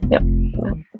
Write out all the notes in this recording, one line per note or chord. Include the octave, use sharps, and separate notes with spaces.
E1
F1
A#2
D#3